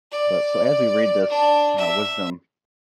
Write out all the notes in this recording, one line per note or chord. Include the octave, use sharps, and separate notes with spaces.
D5
D4
E5